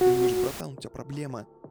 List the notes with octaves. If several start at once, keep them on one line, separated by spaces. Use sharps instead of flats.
F#4